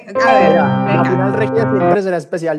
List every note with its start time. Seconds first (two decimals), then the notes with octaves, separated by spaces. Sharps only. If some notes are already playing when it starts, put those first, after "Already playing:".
0.15 C4
0.27 G5
0.39 G3
0.63 C3
0.86 C3
1.09 C3
1.32 C3
1.57 C3
1.80 F3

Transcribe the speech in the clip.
a ver, la final regia siempre será especial.